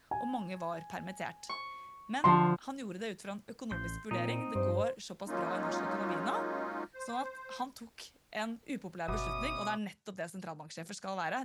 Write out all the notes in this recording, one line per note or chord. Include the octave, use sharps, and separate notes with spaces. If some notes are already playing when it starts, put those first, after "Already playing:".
G#5
C#6
D3 F3 A5 C6
A1 C6 G6
A#2 C4 D#4
G2 C5
F#3 G#3 A#3 C#4 D#4 F4
C5
G1 B2 C#4 E5 B5 D6 D#6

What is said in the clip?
og mange var permittert. Men han gjorde det ut fra en økonomisk vurdering. Det går såpass bra i norsk økonomi nå. Sånn at han tok en upopulær beslutning, og det er nettopp det sentralbanksjefer skal være.